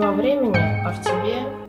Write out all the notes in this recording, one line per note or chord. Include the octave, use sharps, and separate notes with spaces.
D4
G#2 G5 G6 C#7
G#4 C5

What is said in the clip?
во времени, а в тебе